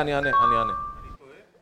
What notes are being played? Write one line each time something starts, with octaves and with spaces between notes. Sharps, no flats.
G6
C#6
D6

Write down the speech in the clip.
אני אענה, אני אענה. אני טועה?